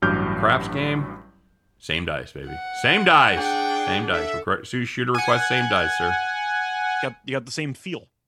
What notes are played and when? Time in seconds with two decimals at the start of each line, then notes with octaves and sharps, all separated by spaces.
0.02 A1 G2 F#3 D6 F6 G6
2.48 F#5
3.36 D4 G#4 G5
4.12 A4 E5
5.14 F#5 G#5